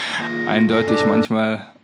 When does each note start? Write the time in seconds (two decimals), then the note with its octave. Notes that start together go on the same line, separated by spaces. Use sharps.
0.20 A#3 F4 G#4 B4 A#6
0.68 G2 G#4 A4
0.87 D4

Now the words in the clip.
eindeutig manchmal